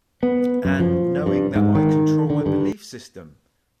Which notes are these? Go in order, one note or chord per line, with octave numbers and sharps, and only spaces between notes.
B3
F#2
F3
G2
G#2
D#3
D3
G2